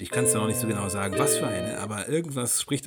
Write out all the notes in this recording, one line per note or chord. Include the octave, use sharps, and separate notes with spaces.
B2 A4 C5 D#5
A#2 D#4 G4 A4 D#5